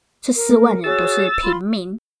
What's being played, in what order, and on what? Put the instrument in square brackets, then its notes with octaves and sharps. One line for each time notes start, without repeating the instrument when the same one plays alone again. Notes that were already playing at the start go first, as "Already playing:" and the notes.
[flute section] A#4
[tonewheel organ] A3
[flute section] F#4 G#4 C#5 [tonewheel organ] E6 A6
[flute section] F4 B5 C6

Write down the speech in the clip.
这四万人都是平民。